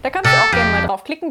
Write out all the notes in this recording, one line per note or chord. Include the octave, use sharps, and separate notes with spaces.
C3 A4
F2 G4